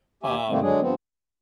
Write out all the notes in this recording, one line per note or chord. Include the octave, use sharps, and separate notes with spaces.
D#2 G4 E5 G#5
E5
C3 D#3 G3 A3 A#3 C4
D3 F#3 G#3 D4 G#4
G2 F3 B3 C4